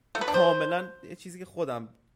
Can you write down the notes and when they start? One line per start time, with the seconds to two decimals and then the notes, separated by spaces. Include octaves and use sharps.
0.15 A3
0.21 B4
0.28 D4
0.34 C5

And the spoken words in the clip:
این کاملا یه چیزی که خودم ب-